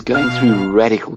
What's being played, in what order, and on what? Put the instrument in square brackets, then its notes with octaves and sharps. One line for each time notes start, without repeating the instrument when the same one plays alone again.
[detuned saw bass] B2 [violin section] F5 [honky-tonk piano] F6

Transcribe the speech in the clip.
going through radical